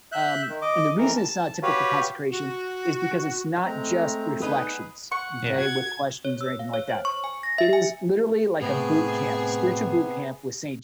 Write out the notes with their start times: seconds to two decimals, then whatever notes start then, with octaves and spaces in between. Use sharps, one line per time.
0.12 E5 F#6 G6
0.49 D#3
0.62 D#5 D6
0.98 F2 E3 A#4
1.17 A5
1.63 F#4 G4 B4 C#5 F5
2.30 F#4
3.66 G#3 A3 C4 A#5
4.42 B3 D#4 G#4 B4 D#6
5.11 F#5 C#6
5.59 F#4 G#6
6.25 C#5
6.41 E6
6.59 F5
6.74 C#5
6.90 C5
7.05 C#6
7.24 G#5
7.43 A#6
7.58 E5
7.73 G#5
8.61 A2 C3 B3 G#4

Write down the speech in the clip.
Um, and the reason it's not a typical consecration is because it's not just reflections, okay, yeah. with questions or anything like that. It is literally like a boot camp, spiritual boot camp with St.